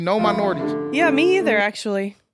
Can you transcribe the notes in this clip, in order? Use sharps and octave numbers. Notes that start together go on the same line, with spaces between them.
F2 F4
E4
E4
D3
D3
A3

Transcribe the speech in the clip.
no minorities. yeah, me either, actually.